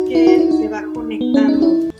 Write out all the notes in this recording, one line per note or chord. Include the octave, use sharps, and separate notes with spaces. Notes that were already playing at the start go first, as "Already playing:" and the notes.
Already playing: D#4 F#4
E4
F#4
E4
D#4
B3
C#4
D#4
E4